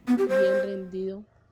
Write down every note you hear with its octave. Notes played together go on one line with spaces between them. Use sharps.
B3
G4
C5